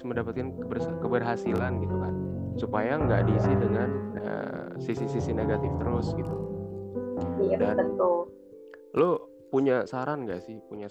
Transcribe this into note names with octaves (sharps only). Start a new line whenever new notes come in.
F1
F1
B3
E3
G3
G3
F#2
F#1
F#3
F#1
A#2
B3
B3
A#1
G2
G2
G#3
G#3
G#3
C4
F3
C3
C#3
E1
C#3
E1
G#1
E3
G3
G2
G3
B3
F2
G3
B3
G3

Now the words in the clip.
mendapatkan keberhasilan gitu kan supaya nggak iya. diisi yeah. dengan uh, sisi-sisi negatif terus gitu. Iya, Dan betul. lo punya saran nggak sih? Punya